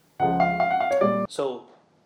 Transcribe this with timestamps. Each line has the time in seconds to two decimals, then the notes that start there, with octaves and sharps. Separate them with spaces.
0.19 C#2 C#3 F3 G#3 F#5
0.40 F5
0.60 F5
0.71 F#5
0.80 F5
0.91 C#5
1.01 A#2 G3 D5